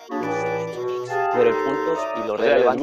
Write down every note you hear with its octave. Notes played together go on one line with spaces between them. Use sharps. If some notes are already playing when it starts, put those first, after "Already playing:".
F#3 A#3 D4 E4 F#4 G#4
C#2 A2 E3 D5 A5 B5
B2
G4 G#4 F5 G#5 A5
D#2 D#4 A4 A#5 C6
C#5 D5 E5 A#5 D#6